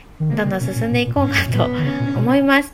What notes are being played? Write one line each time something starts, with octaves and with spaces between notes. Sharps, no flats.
D#3
C#3 A#3
C#3
B2 C#4
A#2
A#2
A#2
F#2
G#2 C#4
F#2
B2
A#2 B3
D#3
C#3 C#4
A#2
B2